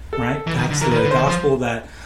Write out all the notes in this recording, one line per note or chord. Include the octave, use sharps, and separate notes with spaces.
A4
E3
D#3
D3
E3 A#4
D#3
B4
D3
D#3 C5
F3